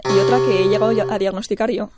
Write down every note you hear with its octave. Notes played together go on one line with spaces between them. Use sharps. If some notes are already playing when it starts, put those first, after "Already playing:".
C3 C#4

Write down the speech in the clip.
Y otra que he llegado a diagnosticar yo.